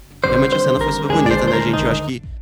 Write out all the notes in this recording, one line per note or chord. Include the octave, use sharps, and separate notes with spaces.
D#2 D3 G3 C4 C5
C5
A#4
D#2 D3 G#3 D4 G#4
D5
C5
C5
A#4
D#4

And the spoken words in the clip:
Realmente a cena foi super bonita, né, gente? Eu acho que